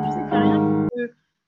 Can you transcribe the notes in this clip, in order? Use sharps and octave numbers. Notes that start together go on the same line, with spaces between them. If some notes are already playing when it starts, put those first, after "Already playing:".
Already playing: D2 D3 G#3 F#5
G#2 D#3 G3 F5